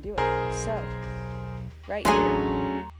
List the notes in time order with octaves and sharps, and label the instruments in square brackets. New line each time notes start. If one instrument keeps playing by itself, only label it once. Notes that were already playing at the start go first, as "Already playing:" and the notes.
[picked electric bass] B1 [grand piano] G#4 A#4 C5
[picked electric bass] A1 [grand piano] F#3 A3 [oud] C#4 D4 G#4 [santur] A#5 C6